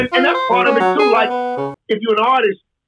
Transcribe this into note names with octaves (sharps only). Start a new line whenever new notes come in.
F4
C5
F#3
C#4
F#3
G#4
B3
B3
C#3